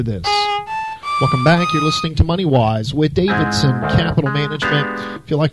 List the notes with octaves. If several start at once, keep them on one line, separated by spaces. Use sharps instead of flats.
G#4
A5
D6
D#6
G#2 G#3 C4 E4 G#5
D2 G#2 D#3 C4
G#3
G#3 B3 D4 F#4 G4 F5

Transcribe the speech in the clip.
this. Welcome back. You're listening to Money Wise with Davidson Capital Management. If you'd like